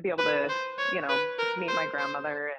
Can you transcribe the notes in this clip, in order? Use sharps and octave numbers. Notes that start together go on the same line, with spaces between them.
B4
C5
C#5
B4
A#4
C5
C5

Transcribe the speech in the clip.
be able to you know meet my grandmother